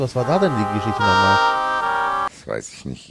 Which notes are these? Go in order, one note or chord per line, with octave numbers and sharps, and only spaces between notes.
G#3 C4 G4
C4 D#4 G4 A#4
G3 C#4 G4 A#4